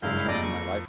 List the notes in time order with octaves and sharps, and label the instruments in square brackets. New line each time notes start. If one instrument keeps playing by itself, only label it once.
[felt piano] F#1 G2 G#3 [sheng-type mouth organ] E4 F5 G6
[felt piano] F2 A#3 [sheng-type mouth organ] D5 D#5
[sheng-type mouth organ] C#6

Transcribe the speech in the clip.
in terms of my life